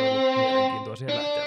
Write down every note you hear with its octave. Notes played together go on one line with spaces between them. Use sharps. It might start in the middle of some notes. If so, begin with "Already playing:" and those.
Already playing: C4
D4